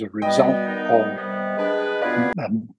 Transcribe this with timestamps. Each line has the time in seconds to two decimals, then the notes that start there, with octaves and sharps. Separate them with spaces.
0.22 B2 G3 B3 D#5 G5
0.66 D#3 G3 B3 D#4
1.11 C3 G3 B3
1.56 G#3 D4 G#4 B4
2.01 B2 B3 F4 G#4 B4 D5 F5